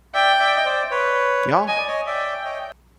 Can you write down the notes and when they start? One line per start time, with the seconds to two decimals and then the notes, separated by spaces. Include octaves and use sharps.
0.14 D5 E5 G5
0.39 D5 E5
0.56 D#5
0.65 C5 D5
0.91 B4 C#5
1.68 D#5 G#5
1.78 D5
1.88 C#5 D#5
2.06 D5 E5 G5
2.45 C#5 D#5